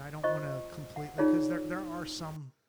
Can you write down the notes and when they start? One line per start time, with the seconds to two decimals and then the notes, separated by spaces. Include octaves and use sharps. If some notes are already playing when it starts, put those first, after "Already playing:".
0.24 F4 C5 D#5 C#6
0.96 F#5
1.18 D#4 F4 G#4 C#5 D5